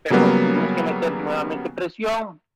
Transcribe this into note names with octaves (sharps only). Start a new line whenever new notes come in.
C#3 F#3 G3 A#3 B3